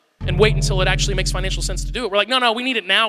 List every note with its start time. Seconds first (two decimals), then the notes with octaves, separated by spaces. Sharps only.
0.21 F1 D3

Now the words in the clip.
and wait until it actually makes financial sense to do it, we're like, no, no, we need it now.